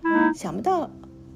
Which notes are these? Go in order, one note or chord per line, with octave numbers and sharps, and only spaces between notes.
G#3 A#3 D#4 E4